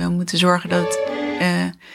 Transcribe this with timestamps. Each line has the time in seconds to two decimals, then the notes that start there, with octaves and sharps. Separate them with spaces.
0.68 A4 C#5 D5
1.08 B3 D4 G#4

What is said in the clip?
We moeten zorgen dat het uh,